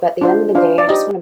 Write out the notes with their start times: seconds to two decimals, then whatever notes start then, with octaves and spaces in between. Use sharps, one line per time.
0.21 D4 F4 C5
0.55 D4 F4 C5 F5
0.78 D5
0.88 D#4 G4 C5 D#5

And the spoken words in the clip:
But at the end of the day, I just want